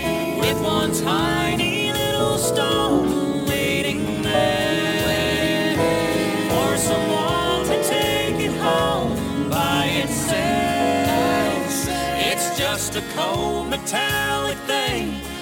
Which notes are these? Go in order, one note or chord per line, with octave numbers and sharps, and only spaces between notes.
E2 E4
E3 E4 A4
E2
E3
B1
B1
B1 A4 D5
B4 E5
F#3
E4 A4
F#3 D4 F#4
D2
D2
D2
B1 D5 F#5
E3
B1
E3
A2 B4 E5
F#3
B1 B4 E5
B1 B4 E5
E3 B4 E5
F#4 B4
E3
A4 D5
E3
E2
F#3 B4 E5
F#1
D3
D3
F#1
F#1
F#2 B4 E5
E3 B4 E5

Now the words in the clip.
with one tiny little stone waiting there for someone to take it home by itself. It's just a cold metallic thing.